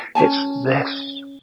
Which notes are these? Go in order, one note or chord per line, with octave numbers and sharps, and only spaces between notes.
C#4 D#4 G#5 A5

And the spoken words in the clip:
It's this.